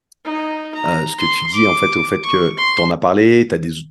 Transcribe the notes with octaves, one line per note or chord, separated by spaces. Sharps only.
D#4
A#5
C6
D6
C#6
C6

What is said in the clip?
euh, ce que tu dis, en fait, au fait que tu en as parlé, des,